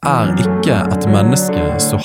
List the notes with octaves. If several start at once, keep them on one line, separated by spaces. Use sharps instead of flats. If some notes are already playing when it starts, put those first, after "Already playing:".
E3
F#2
A3
F#2
D3
F#3
D4
D3
A2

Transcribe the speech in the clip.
er ikke et menneske så